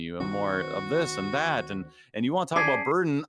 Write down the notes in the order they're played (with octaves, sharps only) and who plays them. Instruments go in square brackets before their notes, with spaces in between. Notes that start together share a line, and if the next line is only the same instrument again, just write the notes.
[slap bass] D2 D#3 C4 [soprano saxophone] F#4
[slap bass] C#4 [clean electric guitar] G#4 D5 [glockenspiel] A5 B6 C7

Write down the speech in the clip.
you and more of this and that and and you want to talk about burden